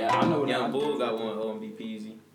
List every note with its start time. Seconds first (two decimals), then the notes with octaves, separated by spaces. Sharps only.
0.09 B2 F3 D#4 B5
0.80 A3 G#4 A4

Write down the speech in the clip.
Yeah, I know what Young I- Bull got one on B Peasy.